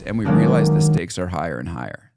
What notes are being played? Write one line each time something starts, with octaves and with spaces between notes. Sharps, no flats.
D#3 F#3 G#3 A#3 D4 D#4